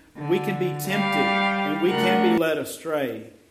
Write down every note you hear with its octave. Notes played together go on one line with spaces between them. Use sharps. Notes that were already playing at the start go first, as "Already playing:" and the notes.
D3
G3 G4 F5
C#3 A3 D4 A#4 F#5